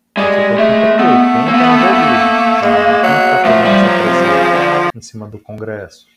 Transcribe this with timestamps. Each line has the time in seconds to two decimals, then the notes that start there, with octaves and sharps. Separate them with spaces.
0.17 G3 G#3
0.58 G#3 A3
0.99 A3 B3
1.48 A#3
1.54 B3
1.80 A#3
1.93 B3
2.03 A#3
2.62 G#3
3.03 F#3
3.44 F3 A3
3.65 G3
3.86 F#3
4.06 C3
4.27 C#3
4.54 D3